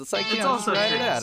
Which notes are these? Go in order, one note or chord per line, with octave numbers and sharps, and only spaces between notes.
A3 A4
G#3
F3 B4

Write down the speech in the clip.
It's like you it's know, just write true. it out.